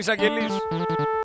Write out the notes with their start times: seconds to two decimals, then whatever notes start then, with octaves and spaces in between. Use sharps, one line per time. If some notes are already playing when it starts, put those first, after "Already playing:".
0.19 G3 D4
0.41 A3
0.49 G3 A4
0.71 E3
0.79 F3 A4
0.90 E3
0.99 D3